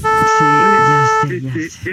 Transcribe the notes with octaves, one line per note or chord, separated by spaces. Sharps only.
A4